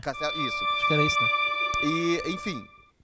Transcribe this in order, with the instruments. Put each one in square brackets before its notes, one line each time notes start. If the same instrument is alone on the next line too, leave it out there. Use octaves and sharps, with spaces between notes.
[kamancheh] D5 D6